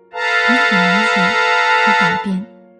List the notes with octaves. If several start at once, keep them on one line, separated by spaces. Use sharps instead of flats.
A4 B4 F5 A5 A#5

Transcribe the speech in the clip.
彼此理解和改变，